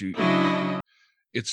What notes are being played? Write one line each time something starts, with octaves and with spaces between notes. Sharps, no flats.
C#3 F#3 D4 E4 D#5